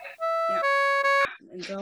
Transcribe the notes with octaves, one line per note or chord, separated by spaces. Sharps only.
E5
C#5
C#5